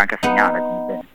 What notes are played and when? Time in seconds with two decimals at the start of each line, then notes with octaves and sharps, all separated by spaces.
0.23 B3 D#4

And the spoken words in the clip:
anche a segnare, quindi bene.